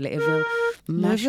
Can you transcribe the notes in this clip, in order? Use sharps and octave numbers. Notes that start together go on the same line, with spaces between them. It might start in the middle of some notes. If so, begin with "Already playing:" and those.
A#4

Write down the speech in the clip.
לעבר משהו